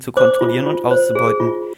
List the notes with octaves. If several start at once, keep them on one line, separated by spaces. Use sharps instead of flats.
C5 D6
F4
F4
C5
G#4
F4